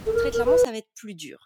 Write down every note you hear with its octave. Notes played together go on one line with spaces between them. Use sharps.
A4
A#4
A#4
B4